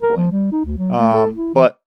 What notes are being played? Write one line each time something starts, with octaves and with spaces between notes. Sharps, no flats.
A#4
F3
G3
D#4
D2
F#3
A3
A4
E4
E3